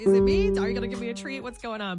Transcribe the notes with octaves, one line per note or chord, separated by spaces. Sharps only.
G3